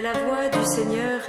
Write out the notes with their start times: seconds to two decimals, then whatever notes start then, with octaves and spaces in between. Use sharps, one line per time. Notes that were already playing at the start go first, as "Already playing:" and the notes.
0.14 C#4
0.52 D3 F3 G3 C4 D#4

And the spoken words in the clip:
la voix du Seigneur